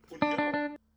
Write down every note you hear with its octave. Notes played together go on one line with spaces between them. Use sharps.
D4
D4
D4